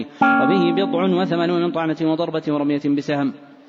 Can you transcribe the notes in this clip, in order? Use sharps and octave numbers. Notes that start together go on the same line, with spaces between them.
A#3 C#4 G5